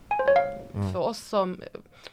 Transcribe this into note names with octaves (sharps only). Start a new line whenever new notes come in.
G#5
C5
C#5
F5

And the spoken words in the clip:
ja. för oss som